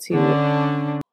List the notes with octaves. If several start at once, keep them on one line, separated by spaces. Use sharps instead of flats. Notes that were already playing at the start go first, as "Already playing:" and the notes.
D3 C#4 D4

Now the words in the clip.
to